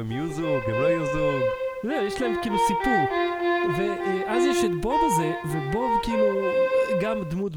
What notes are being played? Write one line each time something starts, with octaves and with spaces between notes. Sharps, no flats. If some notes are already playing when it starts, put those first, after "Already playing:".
G4
C5
C5
C5
G4
F4
A#4
G4
F4
F4
F4
G4
F4
A#4
F4
G4
A#4
C5
C5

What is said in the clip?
הם יהיו זוג, הם לא יהיו זוג. זהו, יש להם כאילו סיפור. ואז יש את בוב הזה, ובוב כאילו גם דמות